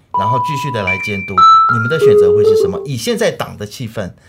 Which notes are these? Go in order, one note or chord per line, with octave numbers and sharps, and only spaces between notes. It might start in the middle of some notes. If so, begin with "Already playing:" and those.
B5
D7
E6
F6
G#4
A4
G4